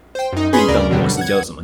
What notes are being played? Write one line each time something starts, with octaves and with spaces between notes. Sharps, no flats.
C5 G5
F#2 D#4
C#4 G#4 B4 G#5 B5 C6
D2 C#3 A#4 D5
B2 D3 F#3 G3
F#5 G#6